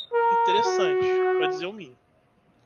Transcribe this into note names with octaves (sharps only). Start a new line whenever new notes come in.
A#4
F#4